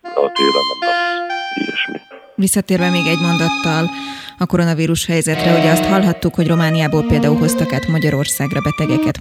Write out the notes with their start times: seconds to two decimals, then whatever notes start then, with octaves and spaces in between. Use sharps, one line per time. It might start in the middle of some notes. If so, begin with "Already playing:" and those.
0.05 F4
0.36 C6
0.82 F4
1.30 G5
2.77 C#4 G#5 D#6
5.33 D#3 F3 F#3 C#5 D#5 E5 F#5
6.38 D#5
6.90 A#3
7.31 C5
7.62 B6
8.34 D6
8.77 D#4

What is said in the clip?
a télen nem lesz ilyesmi. Visszatérve még egy mondattal a koronavírus helyzetre, ugye azt hallhattuk, hogy Romániából például hoztak át Magyarországra betegeket,